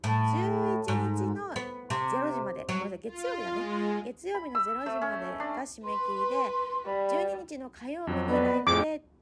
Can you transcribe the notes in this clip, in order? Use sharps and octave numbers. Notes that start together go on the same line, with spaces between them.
A2
G#2
B3
C3
F#3
F4
G#3
B5
E6
A3
C#4
D4
B4 C6
G3 B5
F2 F#3
B3 B4 D5 D#5
F2 A2 G#4 G5 D6